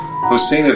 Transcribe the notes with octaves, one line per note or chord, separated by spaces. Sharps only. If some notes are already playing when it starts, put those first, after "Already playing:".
Already playing: A#5 B5
F#5 A#5